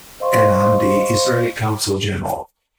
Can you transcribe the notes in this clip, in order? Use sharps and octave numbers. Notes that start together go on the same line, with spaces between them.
C5 D#5 F5 C6 C#6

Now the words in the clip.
and I'm the Israeli Consul General